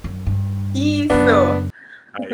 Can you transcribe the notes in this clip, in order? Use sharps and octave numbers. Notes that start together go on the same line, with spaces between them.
F#2
G2
F#2 C#3 B3 D4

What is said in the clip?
Isso!